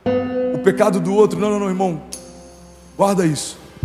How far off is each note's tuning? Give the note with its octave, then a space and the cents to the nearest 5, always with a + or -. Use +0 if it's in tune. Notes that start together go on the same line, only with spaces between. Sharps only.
B3 +35 F#5 -25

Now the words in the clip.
o pecado do outro? Não, não, não, irmão. Guarda isso.